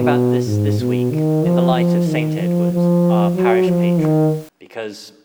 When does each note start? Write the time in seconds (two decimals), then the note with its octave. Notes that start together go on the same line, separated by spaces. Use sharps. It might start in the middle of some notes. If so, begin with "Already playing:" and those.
Already playing: B2
0.46 G#2
0.79 B2
1.11 D#3
1.43 F3
1.75 F3
2.07 D#3
2.39 F3
2.71 F3
3.35 F#3
3.67 F3
3.99 D#3